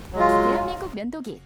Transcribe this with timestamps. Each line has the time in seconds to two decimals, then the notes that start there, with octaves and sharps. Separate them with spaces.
0.13 F#3
0.16 G#3
0.19 F4